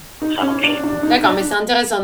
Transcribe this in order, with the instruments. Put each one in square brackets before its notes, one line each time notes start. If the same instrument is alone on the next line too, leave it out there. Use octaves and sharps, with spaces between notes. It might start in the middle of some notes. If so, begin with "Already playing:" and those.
[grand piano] D#4
C#4
D4
D4
D#4
D4